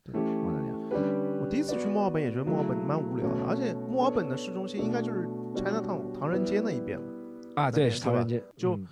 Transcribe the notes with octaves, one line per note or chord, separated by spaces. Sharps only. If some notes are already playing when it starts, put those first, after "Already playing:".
E3 A3 C#4 G4
D3 G3 C#4 G4 B4
B3 F#4 B4 D5
C#3 F#3 A3 E4
B2 A3 C#4 F#4 C#5
B3 D4 A4 C#5
B2 A3 D4 F#4
B2 G3 D4 F#4 C#5
G3 B3 E4 B4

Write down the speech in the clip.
对，澳大利亚，我第一次去墨尔本也觉得墨尔本蛮无聊的，而且墨尔本的市中心应该就是 China Town 唐人街那一边嘛。啊，对，是街，就